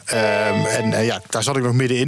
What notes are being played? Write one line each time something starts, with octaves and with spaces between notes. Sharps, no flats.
A4 E5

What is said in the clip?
Um, en uh, ja, daar zat ik nog middenin.